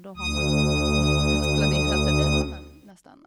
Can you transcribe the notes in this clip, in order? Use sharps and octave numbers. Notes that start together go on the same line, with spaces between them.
D2 D#6